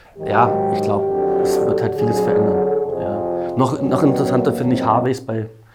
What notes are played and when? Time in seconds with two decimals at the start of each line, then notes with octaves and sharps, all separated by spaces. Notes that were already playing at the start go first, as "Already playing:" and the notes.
0.17 G#2 D#3 F#3 G4
1.06 F2 D3 F#3
1.96 F2 D3 F#3 G#4
2.26 G#4
2.55 A4
2.85 F2 C3 F3 G#4
3.75 G2 D#3 F#3 C#4
4.04 B3
4.35 A#3
4.64 F2 C3 D#3 F#3 C4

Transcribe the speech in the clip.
ja, ich glaube, es wird halt vieles verändern. Ja. Noch, noch interessanter finde ich Harveys bei, äh,